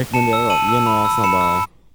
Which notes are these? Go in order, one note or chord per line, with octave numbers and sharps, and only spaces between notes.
A5 C#7 E7
E6
A5 D#7 F#7
E6
B5
E6
B5 C#7 E7
E6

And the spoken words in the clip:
rekommendera då? Ge några snabba